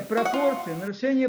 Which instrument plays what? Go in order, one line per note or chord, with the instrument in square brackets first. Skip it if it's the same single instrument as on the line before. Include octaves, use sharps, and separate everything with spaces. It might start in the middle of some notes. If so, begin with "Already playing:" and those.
[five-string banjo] F#4
F#5
F4